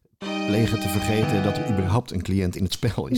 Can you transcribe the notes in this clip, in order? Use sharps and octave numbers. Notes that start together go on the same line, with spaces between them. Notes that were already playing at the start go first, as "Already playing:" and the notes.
G3 D#4 D#5 G5
D3 E3 B3